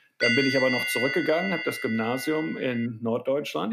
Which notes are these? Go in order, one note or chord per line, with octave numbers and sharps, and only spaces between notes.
F#6 B6 C7 F7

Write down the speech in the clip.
Dann bin ich aber noch zurückgegangen, habe das Gymnasium in Norddeutschland.